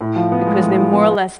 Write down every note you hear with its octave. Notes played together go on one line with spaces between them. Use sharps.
A2
F3
B3
G#3
A2
F3
B3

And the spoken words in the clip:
because they're more or less